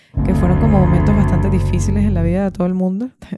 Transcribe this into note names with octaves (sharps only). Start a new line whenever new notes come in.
F#1 D2 C4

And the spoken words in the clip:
que fueron como momentos bastante difíciles en la vida de todo el mundo,